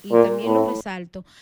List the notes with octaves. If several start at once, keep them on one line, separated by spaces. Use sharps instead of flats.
A#2
A2